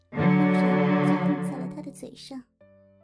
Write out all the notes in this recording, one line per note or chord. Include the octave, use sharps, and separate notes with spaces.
D3 F#3